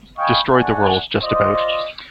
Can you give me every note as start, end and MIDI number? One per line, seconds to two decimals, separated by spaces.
0.18 0.39 75
0.18 0.39 77
0.18 0.39 79
0.18 0.39 80
0.18 0.39 83
0.18 0.39 85
0.50 0.97 57
0.50 0.97 62
0.50 0.97 66
0.50 0.97 78
0.50 0.97 80
1.22 1.85 65
1.22 1.85 72
1.22 1.85 74
1.22 1.85 75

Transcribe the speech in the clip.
destroyed the world just about,